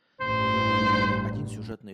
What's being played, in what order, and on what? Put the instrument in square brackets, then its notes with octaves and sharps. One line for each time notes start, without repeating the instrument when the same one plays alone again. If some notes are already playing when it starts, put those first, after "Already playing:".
[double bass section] A1 G2 [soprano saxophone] C5